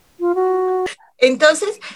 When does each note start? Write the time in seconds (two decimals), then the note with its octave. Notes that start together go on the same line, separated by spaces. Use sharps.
0.20 F4
0.35 F#4